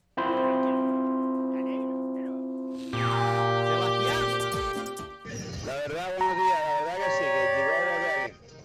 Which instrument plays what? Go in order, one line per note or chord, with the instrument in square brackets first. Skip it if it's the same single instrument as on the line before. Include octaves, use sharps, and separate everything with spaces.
[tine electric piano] C4 E4 F4 C5 B5 C6
[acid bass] A#2 [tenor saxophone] G4
[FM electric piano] A#5
[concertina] G4 D5 [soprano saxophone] C#5